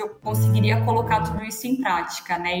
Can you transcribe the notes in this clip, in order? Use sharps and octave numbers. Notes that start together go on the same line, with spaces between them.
A2
D#2 E3